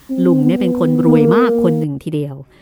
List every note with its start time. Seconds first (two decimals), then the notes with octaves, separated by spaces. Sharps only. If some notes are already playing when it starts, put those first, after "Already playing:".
0.10 C4
0.42 B3
1.06 A#3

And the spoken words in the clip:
ลุงเนี่ยเป็นคนรวยมากคนหนึ่งทีเดียว